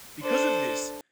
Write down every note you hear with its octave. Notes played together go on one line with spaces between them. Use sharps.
D4 A4 C5